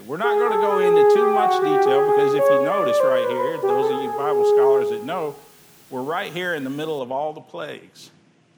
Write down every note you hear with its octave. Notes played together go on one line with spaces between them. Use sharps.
G#4
A4
G#4
G#4
G4
G4
F#4
G4
G#4
G#4
C#5
D5
C5
B4
A#4
B4
G4
G#4
A4
G#4